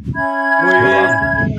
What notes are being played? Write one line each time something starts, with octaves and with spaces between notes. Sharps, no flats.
C#4 E5 B5 G#6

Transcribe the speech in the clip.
Muy bien,